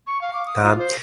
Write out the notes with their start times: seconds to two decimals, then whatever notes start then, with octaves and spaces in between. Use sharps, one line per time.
0.07 C#6
0.21 F5
0.33 D6
0.46 D#6
0.64 F4
0.79 C5